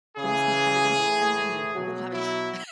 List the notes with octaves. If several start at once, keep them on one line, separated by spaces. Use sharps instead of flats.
C#3 E3 G#4
A2 E3
B2 F#3 F#4
E4